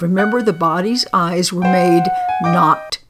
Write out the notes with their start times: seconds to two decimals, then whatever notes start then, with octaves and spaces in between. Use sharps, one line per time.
0.18 F#5 F#6
1.62 C5 F#5 G5
2.29 G#5
2.44 D#5 G5 D6